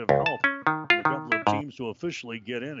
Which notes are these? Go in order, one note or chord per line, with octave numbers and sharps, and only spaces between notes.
C#2
A5
C#4
D#3
F4
D#3
E4
G#2